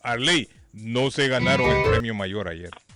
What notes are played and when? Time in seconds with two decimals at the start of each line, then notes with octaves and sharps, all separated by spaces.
1.39 G2 F3 B3 C#7
1.64 C#2 G4 D#5
1.84 A1 E2 D4 A4 C5 C#5